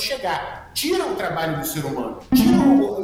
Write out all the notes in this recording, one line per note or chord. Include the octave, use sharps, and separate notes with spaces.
C4
A3
B3
G3
C#4